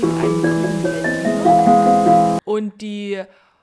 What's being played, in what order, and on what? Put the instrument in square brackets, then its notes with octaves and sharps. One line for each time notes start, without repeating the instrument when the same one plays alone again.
[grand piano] E3 [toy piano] G4
[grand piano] E3 [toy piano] G#4
[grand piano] E3 [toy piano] D5
[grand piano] E3 [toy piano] D5
[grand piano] E3 [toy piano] C#5
[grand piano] C4 [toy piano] D#5
[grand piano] G#3 [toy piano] E5
[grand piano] E3 [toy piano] F5
[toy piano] F#5
[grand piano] G#3 [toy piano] F5
[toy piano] F#5
[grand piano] C4 [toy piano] F5
[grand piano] E3 [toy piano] F5